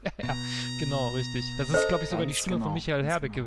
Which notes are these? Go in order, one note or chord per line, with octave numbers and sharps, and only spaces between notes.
B2 A#5
A4 C5 D#5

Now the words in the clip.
ja, ja, genau, richtig. Das ist, glaube ich, sogar Ganz die Stimme genau, von Michael Herbeck genau.